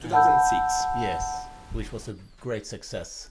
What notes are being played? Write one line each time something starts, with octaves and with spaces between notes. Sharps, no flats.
F#5 A5 B5 E6 G6